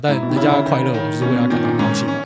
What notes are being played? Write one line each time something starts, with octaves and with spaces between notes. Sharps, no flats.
G#2 E4
B2
D#3
C#3 E4
D#3
C#3
D#3
D#3
B2 C#4
B2
A#2 D#3
A#2
G#2 C#4
C#4